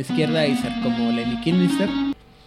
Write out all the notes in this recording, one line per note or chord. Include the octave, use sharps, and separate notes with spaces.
B3
B3
A#3
B3
A#3
A#3
C#4
D#4
C#4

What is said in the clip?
izquierda y ser como Lemmy Kilmister.